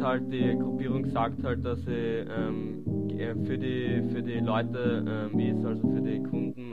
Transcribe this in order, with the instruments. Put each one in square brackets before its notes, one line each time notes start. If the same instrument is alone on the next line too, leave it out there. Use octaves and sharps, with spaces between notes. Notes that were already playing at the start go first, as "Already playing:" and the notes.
Already playing: [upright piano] B2 G3 C4
B2 G3 C4
F1 F2 C#3
F1 F2 C#3
D3 F#3 A#3
D3 F#3 A#3
G#2 D#3 G3
G#2 D#3 G3
A#2 G3 B3 E4
A#2 G3 B3 E4
A2 F#3 A3 D4
A2 F#3 A3 D4
C3 D#3 G3
C3 D#3 G3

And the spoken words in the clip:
halt, die Gruppierung sagt halt, dass sie ähm, äh, für die für die Leute ähm, ist, also für die Kunden